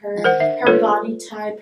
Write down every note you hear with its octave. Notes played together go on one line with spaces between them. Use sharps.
A#4 C5 F#5
E5
F4 A4 B4 C#5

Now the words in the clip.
her, Mhm. her body type,